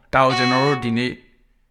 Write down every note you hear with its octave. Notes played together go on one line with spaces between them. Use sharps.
F#4